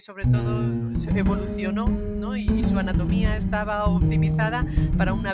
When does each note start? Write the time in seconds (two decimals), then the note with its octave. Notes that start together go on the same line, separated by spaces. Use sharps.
0.24 B2
0.34 A#2
0.95 E3
1.11 G3
1.26 G#3
1.87 G#3
2.48 A3
2.63 G3
2.94 E3
3.09 F#3
3.25 G3
3.86 F3
4.01 D#3
4.62 D3
4.77 D#3
4.93 F3
5.08 A3